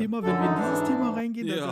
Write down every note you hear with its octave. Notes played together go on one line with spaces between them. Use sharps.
F#2 D3 A4
D#4
G#2 E3 D4
G2 E3